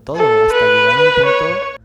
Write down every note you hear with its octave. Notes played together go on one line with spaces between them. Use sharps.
A4
B4
C#5